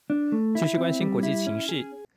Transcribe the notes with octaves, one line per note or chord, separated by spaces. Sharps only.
D4
A3
E4
C4
G3
E4
C#4
G#4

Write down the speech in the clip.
继续关心国际情势。